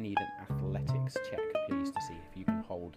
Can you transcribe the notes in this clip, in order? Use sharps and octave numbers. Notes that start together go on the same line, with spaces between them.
G#5
C#2
C3
C5
A4
D#5
C#4
A5
A3